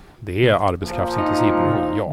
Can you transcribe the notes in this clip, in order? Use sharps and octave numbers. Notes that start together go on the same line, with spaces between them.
A#2 F3
D#4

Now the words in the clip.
Det är arbetskraftsintensiv produktion, ja.